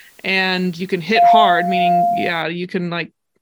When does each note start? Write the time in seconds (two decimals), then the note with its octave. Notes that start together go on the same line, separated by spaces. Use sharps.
1.16 F5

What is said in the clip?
and you can hit hard meaning yeah you can like